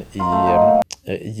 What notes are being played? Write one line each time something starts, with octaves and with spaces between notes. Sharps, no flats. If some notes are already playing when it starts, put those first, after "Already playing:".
F4 A#4
A3
F#3 D#4
A#3